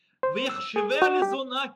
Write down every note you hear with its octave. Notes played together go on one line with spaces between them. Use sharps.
C5
E6
G#4
F#4
G4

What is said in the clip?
Вехшеве зона